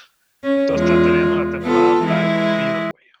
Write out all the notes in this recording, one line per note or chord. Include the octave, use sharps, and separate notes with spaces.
C#4
E2 G#3 F4
B3 F4 A4
E3 G#3 E4